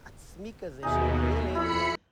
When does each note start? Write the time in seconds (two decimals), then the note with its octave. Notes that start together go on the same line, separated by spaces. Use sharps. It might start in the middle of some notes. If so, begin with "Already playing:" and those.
0.83 D#2 B2 D#4 G#4 E5
1.55 F2 E4 B5 E6 C#7